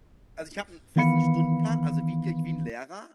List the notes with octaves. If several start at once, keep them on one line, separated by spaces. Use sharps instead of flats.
D#3 E3 B3 F5 B5 C#7